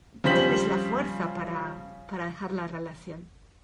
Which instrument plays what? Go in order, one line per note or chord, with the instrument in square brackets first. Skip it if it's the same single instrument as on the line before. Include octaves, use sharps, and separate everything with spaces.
[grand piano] C#3 F3 G3 C5 B6 F#7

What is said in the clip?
tienes la fuerza para, para dejar la relación.